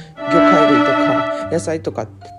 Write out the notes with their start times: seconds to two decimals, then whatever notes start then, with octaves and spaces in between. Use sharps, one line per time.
0.20 D4 E5